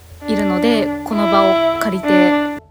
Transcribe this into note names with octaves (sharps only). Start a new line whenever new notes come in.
D4
E4
D4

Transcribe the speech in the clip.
いるのでこの場を借りて